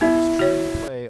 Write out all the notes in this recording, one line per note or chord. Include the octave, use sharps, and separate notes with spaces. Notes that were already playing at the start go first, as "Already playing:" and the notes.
B3 E4
F#4 C#5